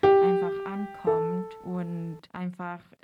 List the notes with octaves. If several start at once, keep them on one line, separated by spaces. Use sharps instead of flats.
G4
A4